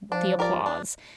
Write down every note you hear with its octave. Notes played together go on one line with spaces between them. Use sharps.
F3 D4
G4 A#4 D5
D4